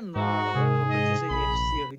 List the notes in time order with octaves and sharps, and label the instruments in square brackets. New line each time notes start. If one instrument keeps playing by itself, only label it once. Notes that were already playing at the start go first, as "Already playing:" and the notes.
[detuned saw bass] G#2 [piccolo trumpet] F#4 [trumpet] A#5
[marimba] C3 [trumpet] G#4
[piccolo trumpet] D#5
[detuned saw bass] A#1 [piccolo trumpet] B5